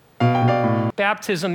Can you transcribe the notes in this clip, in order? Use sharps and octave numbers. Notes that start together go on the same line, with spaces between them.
B2 F5
G5
B2
D5 F5
A2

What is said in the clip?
baptism